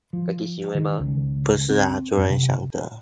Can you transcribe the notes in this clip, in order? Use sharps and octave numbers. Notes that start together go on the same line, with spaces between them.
F3
D#3
C#2
C4
F#2
C3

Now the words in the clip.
自己想的吗？不是啊，主人想的。